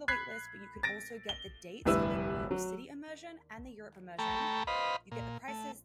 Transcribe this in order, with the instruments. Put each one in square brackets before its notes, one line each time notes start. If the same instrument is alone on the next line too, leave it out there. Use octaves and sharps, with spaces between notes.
[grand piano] B5 F#6 G#6 B6 C7
A6 A#6 D7
G7
F1 D2 G2 E4 B4 E6
F#3
[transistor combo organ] A3 A4 G5 A#5 B5 C#6
B4 C5 D#5 F5 B5
A#2
A3